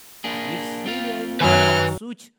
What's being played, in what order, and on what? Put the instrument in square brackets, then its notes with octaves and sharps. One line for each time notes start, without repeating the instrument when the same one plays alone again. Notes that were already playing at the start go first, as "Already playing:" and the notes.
[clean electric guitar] A#3 D4 G#4
C4 F4 F5
[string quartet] F#2 F#3 F6 [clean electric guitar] D#3 [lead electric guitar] B4 G#5